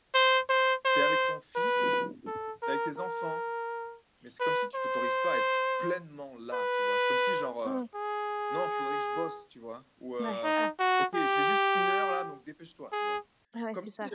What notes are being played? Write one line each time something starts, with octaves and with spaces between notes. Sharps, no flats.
C5
C5
C5
B4
A4
A#4
A#4
B4
C5
B4
G#4
D#4
F#4
G4
G#4